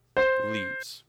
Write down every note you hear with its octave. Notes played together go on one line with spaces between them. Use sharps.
C5